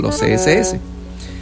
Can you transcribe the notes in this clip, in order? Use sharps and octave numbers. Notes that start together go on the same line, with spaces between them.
D4
A4
F#3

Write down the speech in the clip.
los CSS.